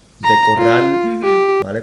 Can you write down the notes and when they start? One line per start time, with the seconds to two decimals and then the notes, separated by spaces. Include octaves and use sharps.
0.25 A#5
0.58 F4
1.24 G4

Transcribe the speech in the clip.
de corral. ¿vale?